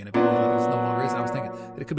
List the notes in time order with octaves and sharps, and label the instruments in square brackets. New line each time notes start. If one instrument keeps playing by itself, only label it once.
[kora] A#2 [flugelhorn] F#3 [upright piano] B3 D4